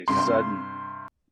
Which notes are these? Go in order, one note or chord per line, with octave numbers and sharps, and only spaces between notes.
G2 C3 C6